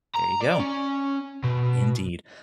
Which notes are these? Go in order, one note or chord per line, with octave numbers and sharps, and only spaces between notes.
A#5
D5
C#4
B2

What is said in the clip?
There you go. Indeed.